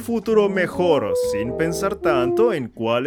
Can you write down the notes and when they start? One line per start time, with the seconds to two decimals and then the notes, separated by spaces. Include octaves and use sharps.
0.29 F3 G#3
0.68 C#4
1.07 B4
1.45 E2 E3 G4 A4 D#5
2.02 F4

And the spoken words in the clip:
futuro mejor sin pensar tanto en cuál